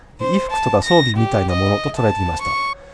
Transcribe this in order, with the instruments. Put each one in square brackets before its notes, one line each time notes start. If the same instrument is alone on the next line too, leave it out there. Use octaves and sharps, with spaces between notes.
[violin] C5
A5
A#6
G4
D#5
A5
C#6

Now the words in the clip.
えー衣服とか装備みたいなものと捉えていました、